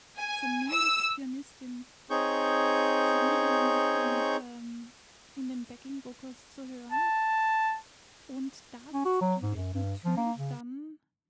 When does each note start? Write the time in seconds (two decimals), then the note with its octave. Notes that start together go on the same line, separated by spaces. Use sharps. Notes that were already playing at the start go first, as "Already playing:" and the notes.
0.19 G#5
0.71 E6
2.10 C4 D#4 G#4 C#5 C#6 G6
6.92 A5
8.93 C#4
9.05 F#4
9.21 F#3
9.43 G#2
9.55 F#2
9.74 G2
10.05 F3
10.17 A#3
10.38 C#3